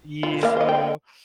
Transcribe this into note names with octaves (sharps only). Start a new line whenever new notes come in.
F4
A#3 F5
C5 D#5
G5